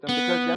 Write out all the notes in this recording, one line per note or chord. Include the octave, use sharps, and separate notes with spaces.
B3